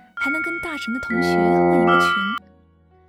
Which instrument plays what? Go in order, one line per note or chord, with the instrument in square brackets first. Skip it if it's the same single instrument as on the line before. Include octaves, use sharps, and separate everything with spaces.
[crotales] F6 C#7
[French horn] F2 [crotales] B6
[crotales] D6 E6 F6